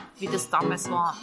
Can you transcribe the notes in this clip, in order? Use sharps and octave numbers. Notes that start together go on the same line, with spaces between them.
B2 D#3
C#3 E3
B2